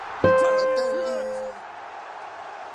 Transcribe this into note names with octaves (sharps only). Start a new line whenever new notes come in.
C5